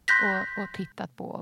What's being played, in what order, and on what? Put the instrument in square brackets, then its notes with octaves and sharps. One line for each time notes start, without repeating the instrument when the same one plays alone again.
[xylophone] C6 F#6 G6 A#6 B6